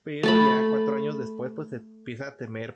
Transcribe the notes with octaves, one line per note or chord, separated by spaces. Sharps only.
A3 A5 B5